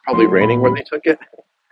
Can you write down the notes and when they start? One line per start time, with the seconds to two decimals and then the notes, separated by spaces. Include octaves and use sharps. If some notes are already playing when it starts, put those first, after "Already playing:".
0.13 F#3 A3 C6
0.41 A#2 B5
0.64 B5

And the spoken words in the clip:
probably raining when they took it.